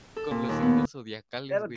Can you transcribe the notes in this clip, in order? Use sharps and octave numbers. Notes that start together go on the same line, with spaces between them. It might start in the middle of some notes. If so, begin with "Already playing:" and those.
A4
A#2
D#2
B3